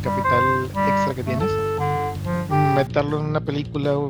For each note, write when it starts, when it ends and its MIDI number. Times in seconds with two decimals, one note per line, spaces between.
0.05 0.20 55
0.24 0.60 72
0.74 1.06 55
1.26 1.38 57
1.40 1.74 69
1.79 2.10 50
2.23 2.42 53
2.51 2.80 67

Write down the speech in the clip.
capital extra que tienes. Meterlo en una película